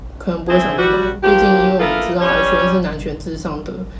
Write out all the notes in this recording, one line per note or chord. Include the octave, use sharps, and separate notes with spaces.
A2 C4 E4 G#4
G3 F#4
D#3 F3 A#3 G4
A#3 B3 E4 F4 A4 A#4
G3 C#4 D4 C#5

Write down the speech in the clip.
可能不会想去买，毕竟因为我们知道 H N 是男权至上的